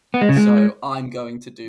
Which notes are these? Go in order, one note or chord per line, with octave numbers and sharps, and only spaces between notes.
B3
G#3
C#3
G#3